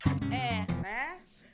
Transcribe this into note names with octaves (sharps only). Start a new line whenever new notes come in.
F#2 C#3 C4
D#1 G#2 C3 C#4
C3
F#2
E1 E2 F3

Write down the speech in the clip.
É. né?